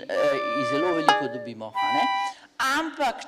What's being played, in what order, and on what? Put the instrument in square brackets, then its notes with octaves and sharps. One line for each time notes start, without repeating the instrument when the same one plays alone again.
[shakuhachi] D5 [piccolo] D6
[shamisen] G#4
[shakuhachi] G5 [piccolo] B5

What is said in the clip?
uh, zelo veliko dobimo. Ampak,